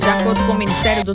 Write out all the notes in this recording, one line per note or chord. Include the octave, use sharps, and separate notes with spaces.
G3 G4 A4 D5
F#3
A#4 C5
C#3 G3 A5
F5 G#5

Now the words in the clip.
De acordo com o Ministério do